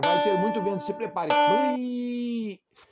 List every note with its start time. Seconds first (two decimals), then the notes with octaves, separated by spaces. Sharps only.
0.03 D4
1.30 D4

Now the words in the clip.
vai ter muito vento, se prepare. Ui,